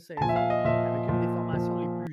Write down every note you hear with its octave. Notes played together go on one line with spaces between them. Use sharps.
A5
A#2 F3 G#5
E5
F5
D#5
A#2 F3 E5
A#2 F3
A#2 F3